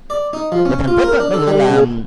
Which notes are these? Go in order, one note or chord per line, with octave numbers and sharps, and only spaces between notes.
D5
D#4
F3
C#4
F4
A#4
D4
A4
G3
C#3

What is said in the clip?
Bệnh thành tích đó, có nghĩa là